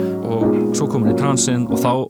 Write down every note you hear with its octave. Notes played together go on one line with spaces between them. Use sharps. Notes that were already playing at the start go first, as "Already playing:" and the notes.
Already playing: G#2 F#3 C#4
A#2 G#3 B3 D#4
A#2 F#3 A#3 C#4
B2 A#3 C#4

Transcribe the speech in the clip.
og svo kom hann í transin og þá